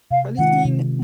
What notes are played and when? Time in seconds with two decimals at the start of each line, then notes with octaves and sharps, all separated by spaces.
0.11 C3 F5
0.38 D#3 G#3 C4 F4 F#5
0.65 C3